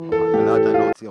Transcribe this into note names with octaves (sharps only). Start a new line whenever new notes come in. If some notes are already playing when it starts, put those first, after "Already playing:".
Already playing: E3
A4
A2 G4
A4
F4